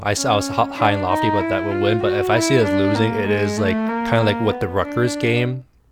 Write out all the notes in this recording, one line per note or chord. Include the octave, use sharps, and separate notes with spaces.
C#4
D4
D#4
E4
F4
F#4
E4
D4
A#3
G#3
A3
A#3
A#3
B3
D4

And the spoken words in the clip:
I, I was high and lofty, but that will win. But if I see it as losing, it is like kind of like what the Rutgers game